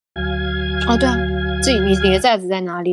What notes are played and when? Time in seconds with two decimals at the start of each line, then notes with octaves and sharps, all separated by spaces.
0.16 D2 F#3 F5 G#5 G#6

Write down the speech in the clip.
哦，对啊。自己，你你的价值在哪里？